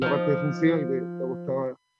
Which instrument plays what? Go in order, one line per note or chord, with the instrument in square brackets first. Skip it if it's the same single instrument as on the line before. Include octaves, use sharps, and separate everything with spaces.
[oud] F3 D#4